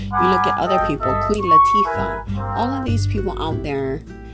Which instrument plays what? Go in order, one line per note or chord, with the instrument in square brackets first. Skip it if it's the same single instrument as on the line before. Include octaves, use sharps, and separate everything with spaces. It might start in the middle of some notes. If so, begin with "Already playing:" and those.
[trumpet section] A#4 F#5 G#5 B5 D6
A4 D#5 G5
A4 D#5 E5
C#6
E4 A#4 B4 G#5
A#3 C4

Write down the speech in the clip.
You look at other people, Queen Latifah, all of these people out there,